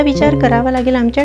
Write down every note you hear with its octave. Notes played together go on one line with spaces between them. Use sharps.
F3
A3
C#3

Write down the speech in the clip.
विचार करावा लागेल आमच्या